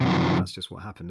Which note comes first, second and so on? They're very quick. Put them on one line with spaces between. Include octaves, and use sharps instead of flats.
C3 F#2 D#3 F3